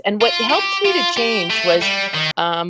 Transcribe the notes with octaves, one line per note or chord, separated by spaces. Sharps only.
F4
F4
G4
F4
G4
A3
G3
D#3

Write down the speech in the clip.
And what helped me to change was um,